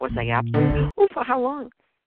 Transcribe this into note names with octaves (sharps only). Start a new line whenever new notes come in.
A#2
D3
D3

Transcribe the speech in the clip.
Was I abstinent? Oh, for how long?